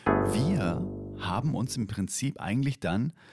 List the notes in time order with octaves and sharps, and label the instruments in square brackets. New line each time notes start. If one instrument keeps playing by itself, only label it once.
[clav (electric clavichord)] G1 A3 B3 G#4